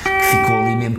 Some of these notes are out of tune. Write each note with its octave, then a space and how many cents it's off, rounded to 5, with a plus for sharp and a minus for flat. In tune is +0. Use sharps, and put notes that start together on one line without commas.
G4 -30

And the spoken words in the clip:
Que ficou ali mesmo.